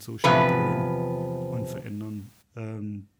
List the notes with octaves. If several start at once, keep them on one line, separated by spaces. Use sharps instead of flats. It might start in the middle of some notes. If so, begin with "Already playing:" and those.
E2 C3 F3 B4